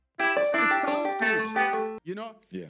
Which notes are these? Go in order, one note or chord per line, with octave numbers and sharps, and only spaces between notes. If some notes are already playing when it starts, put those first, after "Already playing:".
E4 G4
D5
D4 E4
G4
D4
G4
A3 A4
A3
B3 G4
A3